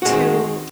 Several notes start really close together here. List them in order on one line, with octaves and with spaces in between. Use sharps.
F#4 G#3 C4 D#3